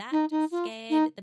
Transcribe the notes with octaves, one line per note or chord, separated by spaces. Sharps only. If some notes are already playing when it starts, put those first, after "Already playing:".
D#4
D#4
F4
D#4